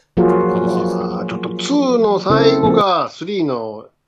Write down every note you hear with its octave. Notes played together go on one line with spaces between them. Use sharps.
F3 F#3 A#3 F4 F#4 G#4
C#3 C4 E4 A4
F3 A#3 C4